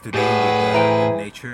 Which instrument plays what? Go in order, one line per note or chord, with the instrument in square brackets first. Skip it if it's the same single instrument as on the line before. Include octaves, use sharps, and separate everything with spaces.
[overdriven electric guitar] A2 [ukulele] G4 D5 F#5 [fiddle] G#4 B4
[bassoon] E3 [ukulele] C5 G5 A#5